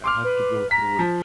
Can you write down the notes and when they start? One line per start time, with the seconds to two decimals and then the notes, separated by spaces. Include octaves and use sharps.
0.04 C6 D6 F6
0.24 B4
0.71 A#5 B6
0.99 F3